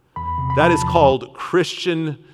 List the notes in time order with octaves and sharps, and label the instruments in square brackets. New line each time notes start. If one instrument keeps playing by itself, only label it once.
[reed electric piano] E2 B5
C3
B5
F3 A5
E2